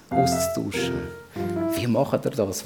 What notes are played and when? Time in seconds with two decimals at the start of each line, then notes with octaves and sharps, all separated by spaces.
0.11 F2 C3 F3 F5
0.32 E5
0.73 F2 C3 F3 A#4
1.35 G2 F3 F4
1.56 E4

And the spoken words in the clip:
auszutauschen. Wie macht er das?